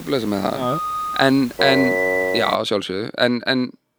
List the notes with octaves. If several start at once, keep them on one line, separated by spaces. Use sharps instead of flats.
D#6
F#2 B6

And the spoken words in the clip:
og blessa með það Já, en, en, já, sjálfsögðu en, en,